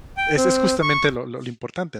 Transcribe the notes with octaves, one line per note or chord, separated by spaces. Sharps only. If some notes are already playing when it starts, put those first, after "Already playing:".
G5
C4
C#6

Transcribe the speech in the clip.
Es, es justamente lo, lo, lo importante.